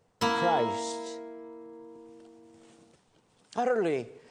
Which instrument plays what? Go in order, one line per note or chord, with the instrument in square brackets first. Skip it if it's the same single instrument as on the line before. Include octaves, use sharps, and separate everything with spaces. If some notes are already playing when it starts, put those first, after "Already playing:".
[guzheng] A#3 E4